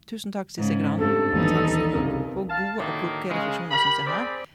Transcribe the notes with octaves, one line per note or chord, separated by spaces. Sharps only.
G#2 C#3
G2 G3 A3 C4 A4
A#1 D#2 E3 G3 B3 D#4
C2 C#3 A#4
F5 A5
A2 D3 D#3 F#3 A#3
C#3 G#3
G4 A#4 B5
C4 G#4 D5